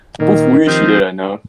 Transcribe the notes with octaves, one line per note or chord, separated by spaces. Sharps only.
A#2 D#3
D#3
F3 C4 D#4 G4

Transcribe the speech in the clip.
不服预期的人呢？